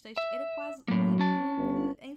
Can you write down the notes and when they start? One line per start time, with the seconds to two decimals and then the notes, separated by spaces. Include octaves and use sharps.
0.17 E5
0.88 A2 F#3 A#3
1.19 C#4 A5
1.57 G1